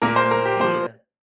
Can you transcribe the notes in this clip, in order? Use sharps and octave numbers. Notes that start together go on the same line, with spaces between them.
A#2 A#3 A#4
C5
A#4
G4
F3 A#3 C5